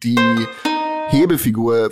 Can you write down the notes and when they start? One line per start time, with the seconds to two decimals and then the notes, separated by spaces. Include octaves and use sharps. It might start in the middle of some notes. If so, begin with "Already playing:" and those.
0.17 C5
0.37 D#6
0.65 D#4